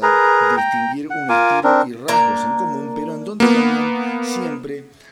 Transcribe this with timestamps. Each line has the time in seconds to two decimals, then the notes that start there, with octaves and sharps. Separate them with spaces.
0.03 G#4 A#4 B4 A#5
0.57 G5 A#5
1.10 F#5
1.29 F4 A#4 G#5 D6
1.63 C4 D4 A#4
2.08 A#3 D4 A#5
3.40 A#3 B3